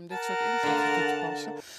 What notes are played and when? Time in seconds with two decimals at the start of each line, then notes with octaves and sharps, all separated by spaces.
0.12 A#4 F#5 A5
0.63 D3 A#3